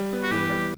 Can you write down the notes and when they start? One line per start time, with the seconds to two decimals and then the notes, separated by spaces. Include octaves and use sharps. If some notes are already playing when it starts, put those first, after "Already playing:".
Already playing: G3
0.13 B3
0.23 F#4
0.31 E3 G4
0.50 G3